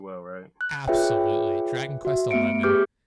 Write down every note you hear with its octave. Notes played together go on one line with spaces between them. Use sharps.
F#6
F4 G#4 B4 C#5 E5 G5
F#4 E5
A3 B3 E5 C#7 D7
G4 G#4 B4 D6 F6 G6